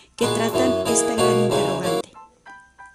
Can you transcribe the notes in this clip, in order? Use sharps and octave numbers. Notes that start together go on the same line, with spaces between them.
A#2 G#3 B3 F#4 B4
F#2 E3 B3
E3 A#3 E4 G#4 D#5
B2 A#3 D#4 F#4 C#5
E2 C#3 E3 G#3 D#4
F#3 A#3 E4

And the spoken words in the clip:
que tratan esta gran interrogante.